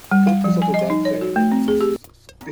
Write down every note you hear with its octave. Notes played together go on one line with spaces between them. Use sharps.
G3
F5
F3
G#5
D#5
D#4
C#5
F#4
A3
C4
G#4
G4